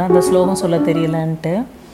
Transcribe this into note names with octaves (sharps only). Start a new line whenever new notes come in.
F#4 G#4
C#4
C#4
D5
D4
E5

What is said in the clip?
அந்த ஸ்லோகம் சொல்ல தெரியலன்ட்டு.